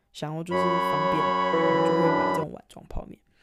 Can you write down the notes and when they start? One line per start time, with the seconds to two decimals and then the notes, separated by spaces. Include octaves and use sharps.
0.51 F#2 C#5 B5
1.53 E3
1.98 D4